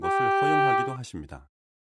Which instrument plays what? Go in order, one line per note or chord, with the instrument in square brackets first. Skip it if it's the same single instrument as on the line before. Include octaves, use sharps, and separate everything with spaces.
[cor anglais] G4